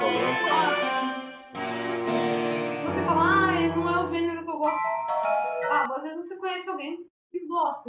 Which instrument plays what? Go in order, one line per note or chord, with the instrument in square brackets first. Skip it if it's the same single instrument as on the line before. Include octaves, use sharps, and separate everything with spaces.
[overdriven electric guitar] B3
F3 C4
A4
F3 F#4
D5
C4
[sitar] F#2 [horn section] A#2
[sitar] D#3 [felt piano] A#3 E5 [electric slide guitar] D4 F#5
[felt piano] F#2 [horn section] E3
[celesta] A5 C6 E6 B6 D7
E5 A#5
D#5 F5 F#5 A#5 C#6 E6
D#5 E5 G#5 F6 D#7
B4
C#5 A#5 E6 F#6 A#6 B6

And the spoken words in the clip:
valor. se você falar- Se você falar, ah, não é o gênero que eu gosto. Ah, às vezes você conhece alguém que gosta.